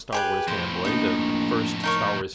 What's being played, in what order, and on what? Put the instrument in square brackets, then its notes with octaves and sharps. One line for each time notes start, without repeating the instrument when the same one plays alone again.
[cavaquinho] G4 G#4 B4
[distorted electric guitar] F2 A2 [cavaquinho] C5
[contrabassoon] A#1 [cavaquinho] D#4 D#5
[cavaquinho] D#4 A#4 C#5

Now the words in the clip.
Star Wars fanboy, the first Star Wars